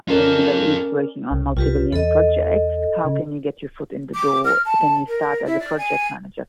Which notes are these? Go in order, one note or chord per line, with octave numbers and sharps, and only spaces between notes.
C#4 F4 A4 A#4 D5
C2
C2 F4 G4 B4
E2 A4 D#5
C#3
D6
F6
A5
A#4
E4
D5
G#5